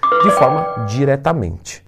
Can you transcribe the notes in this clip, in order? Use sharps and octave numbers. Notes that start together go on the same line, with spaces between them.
D6
B4
D6
D5
G5